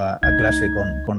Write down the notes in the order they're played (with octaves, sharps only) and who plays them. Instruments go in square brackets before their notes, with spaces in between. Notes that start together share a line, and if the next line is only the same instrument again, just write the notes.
[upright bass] C#2 A3 [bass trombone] D#4 [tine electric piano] G#6